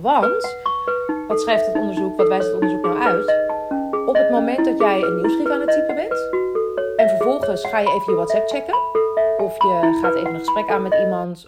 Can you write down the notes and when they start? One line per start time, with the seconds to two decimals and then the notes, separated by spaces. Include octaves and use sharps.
0.23 B4
0.44 F#5
0.66 C#6
0.88 B4
1.09 D#4
1.31 A4
1.53 E5
1.75 D#4
1.97 D#4
2.19 A4
2.40 C#5
2.62 D#4
2.84 G#4
3.06 B4
3.28 D#5
3.50 A5
3.71 C#4
3.93 G#4
4.15 D#5
4.37 C#4
4.58 E4
4.80 G#4
5.03 B4
5.24 E4
5.46 B4
5.68 D#5
5.89 F#5
6.11 B4
6.33 F#4
6.55 A4
6.78 C#5
6.99 E5
7.21 G#4
7.43 C#5
7.65 F#5
7.86 B5
8.08 A4
8.30 E5
8.51 G#5
8.73 B5
8.95 A4
9.17 E5
9.39 G#5
9.61 B5
9.83 E4
10.04 B4
10.26 F#5
10.48 B5
10.70 A4
10.92 D#5